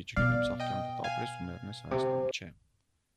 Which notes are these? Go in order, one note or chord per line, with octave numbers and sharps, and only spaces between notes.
B2 D5 F5
D#5 G5
F5 G#5
C3